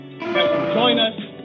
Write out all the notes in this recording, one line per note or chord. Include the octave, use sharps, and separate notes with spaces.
E4 F4
D5
C#3 E3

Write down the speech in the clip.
that will join us